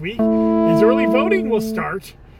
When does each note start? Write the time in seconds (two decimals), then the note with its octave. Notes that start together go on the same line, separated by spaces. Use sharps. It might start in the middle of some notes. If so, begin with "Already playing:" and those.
0.19 A3 E4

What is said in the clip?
week is early voting will start